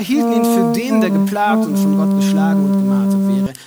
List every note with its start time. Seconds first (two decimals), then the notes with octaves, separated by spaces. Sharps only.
0.08 A#3
0.87 A3
1.06 G3
1.46 A3
1.66 G3